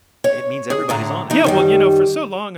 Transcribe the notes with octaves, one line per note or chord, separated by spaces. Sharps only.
C#5
G#4
A2 D3 A#5
E3 D#4
F#2 D#3 G3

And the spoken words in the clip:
it means everybody's on it Yeah, well, you know, for so long,